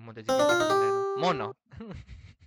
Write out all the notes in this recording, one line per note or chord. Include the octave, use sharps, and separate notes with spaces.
C4
D4
F4
D#4
G4